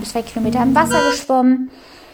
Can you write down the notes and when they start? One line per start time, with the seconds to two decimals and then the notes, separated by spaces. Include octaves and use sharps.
0.44 G1 A#3
0.91 B4 F6 G6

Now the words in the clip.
bis zwei Kilometer im Wasser geschwommen.